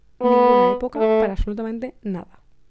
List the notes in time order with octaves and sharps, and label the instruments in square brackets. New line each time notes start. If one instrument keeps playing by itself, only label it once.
[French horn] B3
A3